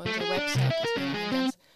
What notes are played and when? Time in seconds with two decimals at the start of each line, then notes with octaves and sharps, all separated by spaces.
0.06 A3
0.21 G#4
0.37 D4
0.55 C2
0.70 E4
0.85 A#4
0.97 C#3
1.14 G#3
1.32 C4